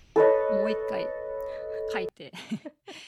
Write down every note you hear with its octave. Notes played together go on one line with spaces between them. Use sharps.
A4 B4 C#5 D#5